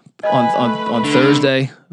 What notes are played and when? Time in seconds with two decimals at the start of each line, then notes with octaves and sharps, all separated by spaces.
0.23 B4 D#5 G#5 B5
0.61 A3
1.04 D3